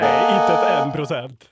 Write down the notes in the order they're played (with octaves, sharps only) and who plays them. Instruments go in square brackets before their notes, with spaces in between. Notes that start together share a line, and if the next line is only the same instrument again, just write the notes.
[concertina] A#3 A4 D#5 F#5 G#5